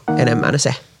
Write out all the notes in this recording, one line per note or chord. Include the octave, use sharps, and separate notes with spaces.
D#3 A#3 D#4 F#5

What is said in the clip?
enemmän se